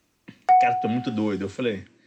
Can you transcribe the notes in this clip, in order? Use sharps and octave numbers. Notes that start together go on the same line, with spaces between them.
F#5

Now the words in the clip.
cara, tô muito doido. Eu falei: